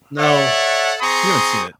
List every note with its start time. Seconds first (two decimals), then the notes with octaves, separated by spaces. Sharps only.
0.19 A4 C#5 D5 E5 F#5
1.01 C4 G#4 A#5 C6 C#6 D#6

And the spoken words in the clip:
No. You haven't seen it.